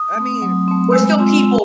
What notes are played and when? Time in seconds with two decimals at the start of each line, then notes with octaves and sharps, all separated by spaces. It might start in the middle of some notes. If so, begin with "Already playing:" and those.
Already playing: D#6
0.16 A3 C4
0.42 F#3
0.68 A3 C4
0.93 G#3 E6
1.19 C4 F4